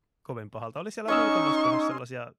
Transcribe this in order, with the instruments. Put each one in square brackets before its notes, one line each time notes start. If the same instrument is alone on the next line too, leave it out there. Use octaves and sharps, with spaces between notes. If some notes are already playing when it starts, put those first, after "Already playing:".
[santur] C#4 D#5 E6 [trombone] D#4 [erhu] C#6